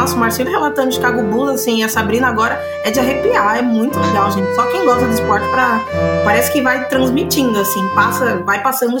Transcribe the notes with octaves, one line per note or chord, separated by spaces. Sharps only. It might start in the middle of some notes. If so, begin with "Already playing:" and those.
Already playing: F2 D3 F3 F4
A4
E2 C3 F3
F2 D3 F3
D5
D2 C3 F3
G2 E3 C5
B4
F2 C3 E3
C5
F2 E3 D5
E2 C3 F3
C5
G2 D3 F3